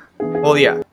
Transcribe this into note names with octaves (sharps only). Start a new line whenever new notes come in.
E3 B3 D4 G#4
G#4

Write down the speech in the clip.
Well, yeah.